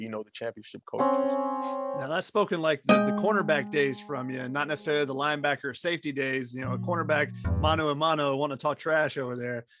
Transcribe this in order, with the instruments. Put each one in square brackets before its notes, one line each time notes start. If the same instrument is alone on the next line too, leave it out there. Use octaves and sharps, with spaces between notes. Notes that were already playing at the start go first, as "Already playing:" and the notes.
[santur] C4 C#4 F#5
[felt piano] G#3 [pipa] D#5 G5
[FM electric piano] A#2 F#3
[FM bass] E2 [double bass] G2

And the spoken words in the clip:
you know, the championship cultures. Now that's spoken like the, the cornerback days from you, not necessarily the linebacker safety days. You know, a cornerback mano a mano want to talk trash over there.